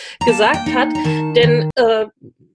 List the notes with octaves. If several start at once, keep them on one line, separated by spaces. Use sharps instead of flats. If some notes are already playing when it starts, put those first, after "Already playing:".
A#5
A#3 A5
G5
D#4
A#5
D#3 A5
D#3